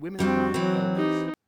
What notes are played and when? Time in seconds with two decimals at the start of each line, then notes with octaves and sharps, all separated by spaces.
0.19 F2 G3 C4 D4 F#4
0.54 E3 F#3 C4
0.96 D#4 G4